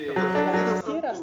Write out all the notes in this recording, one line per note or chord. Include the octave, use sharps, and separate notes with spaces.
F#3
D4
F#3